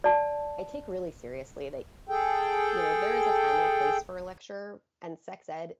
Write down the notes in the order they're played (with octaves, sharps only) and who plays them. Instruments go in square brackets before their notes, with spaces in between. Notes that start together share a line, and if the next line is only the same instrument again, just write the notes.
[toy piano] D5 A5
[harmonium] G#4 A4 G5